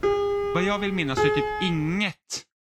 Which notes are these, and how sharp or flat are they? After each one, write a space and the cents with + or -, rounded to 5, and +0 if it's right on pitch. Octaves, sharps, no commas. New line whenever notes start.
G#4 -45
G#4 +30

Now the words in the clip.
vad jag vill minnas så är typ inget